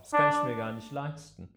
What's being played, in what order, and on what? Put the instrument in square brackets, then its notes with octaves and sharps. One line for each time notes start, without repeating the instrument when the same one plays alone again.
[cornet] D4